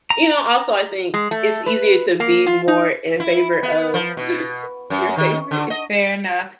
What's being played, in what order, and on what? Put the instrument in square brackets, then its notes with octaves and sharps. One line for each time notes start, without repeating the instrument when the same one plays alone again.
[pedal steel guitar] A#5
[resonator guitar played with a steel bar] G#3
A3
B4
A#3
F4
D#4
[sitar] E4
B3
F3
B2
F#2
D#3
D3
D#5